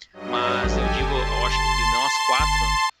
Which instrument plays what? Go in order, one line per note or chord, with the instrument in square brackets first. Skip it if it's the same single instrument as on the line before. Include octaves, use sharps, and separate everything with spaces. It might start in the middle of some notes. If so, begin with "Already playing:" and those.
[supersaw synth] G2 F#3 D#5
[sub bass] A1 [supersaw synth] G4 A4 G#5
[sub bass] F#1 [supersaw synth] A5 C6
[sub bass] G1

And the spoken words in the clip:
Mas eu digo, eu acho que de nós quatro,